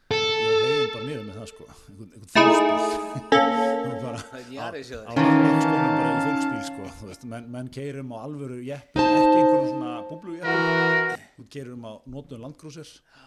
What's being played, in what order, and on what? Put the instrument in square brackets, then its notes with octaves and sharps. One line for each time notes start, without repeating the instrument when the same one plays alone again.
[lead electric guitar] A4
[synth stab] A3 D#4 E4 G#4
A#3 C#4 A4
[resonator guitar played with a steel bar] D#3 E3 [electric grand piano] C#4 [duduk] D#4 [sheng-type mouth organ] F5 A5
[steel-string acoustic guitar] D#4 C5 A5
[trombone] E3 [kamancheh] F#4 [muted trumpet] A#4